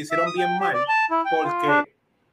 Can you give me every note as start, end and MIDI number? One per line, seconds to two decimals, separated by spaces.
0.11 0.24 76
0.26 0.36 87
0.38 0.57 79
0.60 0.68 67
0.74 0.83 74
0.88 1.05 81
1.11 1.21 64
1.25 1.44 79
1.44 1.67 65
1.68 1.79 62